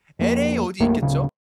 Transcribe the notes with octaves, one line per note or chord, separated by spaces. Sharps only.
F2 A#3
B1 F#2 A3 A#3
D1 C#3